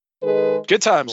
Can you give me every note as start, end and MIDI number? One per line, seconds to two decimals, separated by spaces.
0.23 0.56 51
0.23 0.56 56
0.23 0.56 68
0.23 0.56 69
0.23 0.56 71